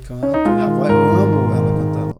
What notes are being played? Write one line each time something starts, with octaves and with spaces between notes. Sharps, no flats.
C#4
D#4
G#3 F4
D#3
G#2 A#4
G#1
G#3
D#3
G#2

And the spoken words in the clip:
Canta. A voz, eu amo ela cantando.